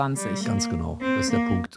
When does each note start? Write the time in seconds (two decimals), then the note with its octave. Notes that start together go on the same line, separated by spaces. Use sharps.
0.16 G3
0.43 A#3
1.01 C4
1.30 A#3